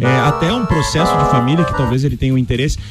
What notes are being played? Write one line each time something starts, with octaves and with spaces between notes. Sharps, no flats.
G#4 A#4 B4 D5 F#5
A3 A#4 E6
C#5 A5 B5 C6
G#3 B3 C4 G#4 D5 E5
C5 D5
D4 B4 A#5